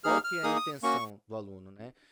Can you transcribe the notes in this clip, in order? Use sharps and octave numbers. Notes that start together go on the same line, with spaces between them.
A#3 D#4 G#4 F6
F6
A#3 D#4 G#4 D#6
D#6
A#3 C#4 F#4 C#6